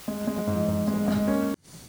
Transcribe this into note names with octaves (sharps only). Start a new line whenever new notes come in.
G#3
G#3
G#2
G#2
G#3
G#3
A#3 C#4 C#5